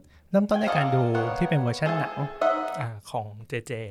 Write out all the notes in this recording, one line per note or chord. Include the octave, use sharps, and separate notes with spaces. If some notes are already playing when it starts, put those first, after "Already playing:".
G5 G#5
A4 D5 D#5 F5 A#5
A#3 B3 B4 C#5
G#4 A4 E5 G#5 A5
D#4 D#5 E5 F#5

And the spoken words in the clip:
เริ่มต้นในการดูที่เป็นเวอร์ชันหนังอ่าของเจเจ